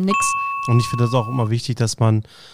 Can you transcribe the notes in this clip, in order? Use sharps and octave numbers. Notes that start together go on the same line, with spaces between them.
C#6 E7